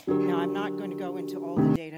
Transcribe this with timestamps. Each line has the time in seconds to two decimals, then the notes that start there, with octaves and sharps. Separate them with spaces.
0.07 D3 F#3 D4 G4 A#4
1.57 C3 D#3 A3 D4 G4 A#4